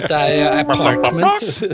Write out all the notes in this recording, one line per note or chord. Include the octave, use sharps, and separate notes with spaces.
G4 D#5
D4
D4
D4
F#4
C5